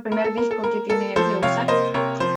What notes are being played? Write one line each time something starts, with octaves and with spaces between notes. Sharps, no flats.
A#3 A#4
A4
A#3 A#4
A4
A#3 A#4
A#3 A4
F3 A4 C5
C3 C#5 F5
A#3 C5 D#5
C3 A#4 C#5
F3 C5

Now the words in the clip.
primer disco que tiene él de Usar,